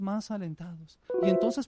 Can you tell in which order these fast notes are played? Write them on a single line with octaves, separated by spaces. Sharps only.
B4 F#4 F4 E5 C5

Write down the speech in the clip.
más alentados. Y entonces